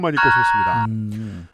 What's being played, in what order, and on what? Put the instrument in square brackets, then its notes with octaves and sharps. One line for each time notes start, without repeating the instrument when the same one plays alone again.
[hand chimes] A#5 C#6 F6 F#6 G#6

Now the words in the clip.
많이 꿨었습니다. 음.